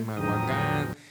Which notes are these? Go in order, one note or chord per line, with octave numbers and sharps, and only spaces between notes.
E2 A2 D3 F3 F#3 G5 A#5 D#6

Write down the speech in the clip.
Chimalhuacán,